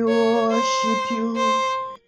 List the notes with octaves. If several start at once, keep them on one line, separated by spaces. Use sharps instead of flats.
C#5
C5
C5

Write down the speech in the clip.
worship you